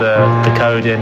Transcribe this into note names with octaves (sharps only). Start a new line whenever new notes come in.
A#2